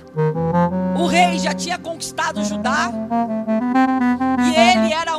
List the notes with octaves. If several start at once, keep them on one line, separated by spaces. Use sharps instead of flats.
D#3
E3
F3
F#3
G#3
G#3
A3
A#3
A3
A#3
A3
A3
B3
C4
C4
B3
C4
B3
A#3
A3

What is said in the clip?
O rei já tinha conquistado Judá. E ele era